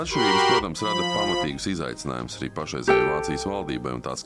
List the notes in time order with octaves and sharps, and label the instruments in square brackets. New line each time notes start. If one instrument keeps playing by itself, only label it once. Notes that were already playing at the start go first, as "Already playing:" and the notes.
[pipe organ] F#4 G4 A#4 B5 C6
F3 B5
[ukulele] G4 A4 G5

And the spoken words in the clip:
atšķirības, protams, rada pamatīgus izaicinājumus arī pašreizējai Vācijas valdībai un tās